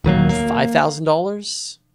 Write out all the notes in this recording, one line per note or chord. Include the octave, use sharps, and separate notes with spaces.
D#1 D#3 F#3 A#3
A#3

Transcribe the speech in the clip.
$5,000.